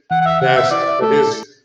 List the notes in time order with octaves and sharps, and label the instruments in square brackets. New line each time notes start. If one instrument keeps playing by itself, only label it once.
[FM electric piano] E3 [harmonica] F#5
[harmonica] F#5
E5
[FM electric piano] C#3 [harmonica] F#5
[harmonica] E5
[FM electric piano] E4 [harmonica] D5
[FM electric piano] A3 [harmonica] A4